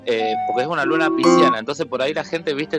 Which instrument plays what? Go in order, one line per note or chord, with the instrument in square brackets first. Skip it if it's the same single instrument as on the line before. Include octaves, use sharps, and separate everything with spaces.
[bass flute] F#5
[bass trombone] E4 [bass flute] F#4
[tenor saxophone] F3 [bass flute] C4 [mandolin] C#6